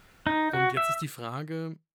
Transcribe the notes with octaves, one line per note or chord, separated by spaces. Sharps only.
D#4
F#4
E5